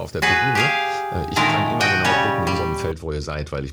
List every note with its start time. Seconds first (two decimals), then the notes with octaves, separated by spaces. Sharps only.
0.22 F#4 G#4 B4
0.55 G4 G#4 F5
1.36 A#2 D#3 G#3 A3 A#4
1.80 F#4 D#5 G5
2.04 C#3 G3 C#5
2.47 G3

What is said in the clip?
auf der Tribüne, äh, ich kann immer genau gucken in so einem Feld, wo ihr seid, weil ich